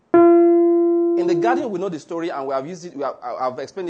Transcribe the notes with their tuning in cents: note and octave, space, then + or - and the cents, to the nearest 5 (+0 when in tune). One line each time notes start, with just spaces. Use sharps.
F4 -35